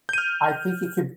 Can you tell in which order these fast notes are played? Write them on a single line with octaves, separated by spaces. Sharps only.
G6 D#7 F6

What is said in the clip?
I think it could.